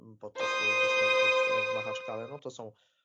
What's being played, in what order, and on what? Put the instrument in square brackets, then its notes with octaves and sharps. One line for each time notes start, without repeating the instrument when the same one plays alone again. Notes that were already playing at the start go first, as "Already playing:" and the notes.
[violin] C5 D#6